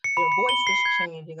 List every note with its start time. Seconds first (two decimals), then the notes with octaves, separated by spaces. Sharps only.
0.04 C#7
0.17 B5
0.32 C#7
0.49 G7
0.67 C7
0.85 G#6